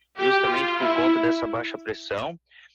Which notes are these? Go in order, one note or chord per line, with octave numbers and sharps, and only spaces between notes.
G4
F4
E4